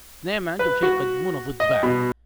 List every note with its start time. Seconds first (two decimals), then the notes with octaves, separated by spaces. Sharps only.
0.59 B4
0.83 F#4
1.60 D#5
1.83 B2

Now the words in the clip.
اثنين ما عندهم شيء يقدمونه ضد بعض.